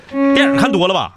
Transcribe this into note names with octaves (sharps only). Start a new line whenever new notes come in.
C#4